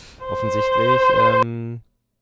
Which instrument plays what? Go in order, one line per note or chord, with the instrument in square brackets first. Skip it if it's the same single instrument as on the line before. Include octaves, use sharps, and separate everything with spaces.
[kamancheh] C5